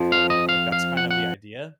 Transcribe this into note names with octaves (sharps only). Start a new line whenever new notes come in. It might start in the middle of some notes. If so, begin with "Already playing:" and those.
Already playing: F2 F3
F5
D#5
F5
F5
F#5
F#5